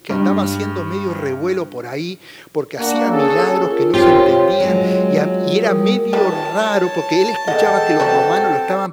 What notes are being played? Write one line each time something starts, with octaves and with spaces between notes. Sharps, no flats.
G2
A#3 D4 F#4
C#4 G#4 A4
F4 A#4
C4 F4 G4 C#5
F#3 G#3
G3 A#4 D#6
D#3 F3 B4 C#5 A5
E3 G#3 A4 D#5 F#5 G5
F#3 C4 F#4 B4